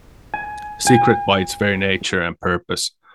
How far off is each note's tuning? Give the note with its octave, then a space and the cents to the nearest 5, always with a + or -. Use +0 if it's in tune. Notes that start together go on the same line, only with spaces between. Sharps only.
G#5 +15
G#5 -40